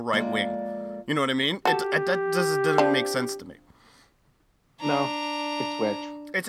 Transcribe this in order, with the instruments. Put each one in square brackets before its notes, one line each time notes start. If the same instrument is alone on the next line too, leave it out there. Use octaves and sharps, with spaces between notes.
[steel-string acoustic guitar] F2 G#3 A#3 A4 D5
[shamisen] F#4 A4 [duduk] G4
[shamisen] F3 C4 D4
[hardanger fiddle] D4 A#5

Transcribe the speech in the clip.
right wing. You know what I mean? It, it that doesn't doesn't make sense to me. No, it's weird. It's